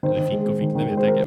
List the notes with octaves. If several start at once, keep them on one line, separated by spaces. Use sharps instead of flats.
D#3 C5
D#3
G#3
C4
D#3
D#3
G#3
C5
C4 A#4